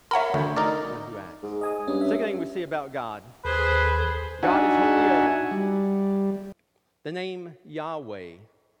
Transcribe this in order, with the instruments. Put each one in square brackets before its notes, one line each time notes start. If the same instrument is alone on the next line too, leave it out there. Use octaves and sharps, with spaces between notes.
[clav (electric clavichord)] A#4 C#5 [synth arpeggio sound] E5 F#5 B5
[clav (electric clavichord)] D2 [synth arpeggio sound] D3
[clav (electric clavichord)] D#4 A#4 D5
[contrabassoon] G#2
[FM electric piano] D#5 G#5 D#6
[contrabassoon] G2 [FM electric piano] C#4
[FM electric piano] E5
[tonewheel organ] D#2 A4 [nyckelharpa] G#4 C5 [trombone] B4
[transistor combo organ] D4 D#4 F#4 E5 F#5 G#5
G3